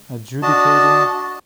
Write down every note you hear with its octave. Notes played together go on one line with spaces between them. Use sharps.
D4 F#4 D#5 A5